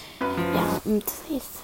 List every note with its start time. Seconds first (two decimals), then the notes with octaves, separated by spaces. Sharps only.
0.21 F#2 B4
0.37 F3
0.55 G#3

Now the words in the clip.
Ja, und jetzt